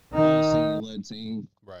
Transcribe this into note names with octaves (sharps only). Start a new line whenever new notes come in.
D#3 D#4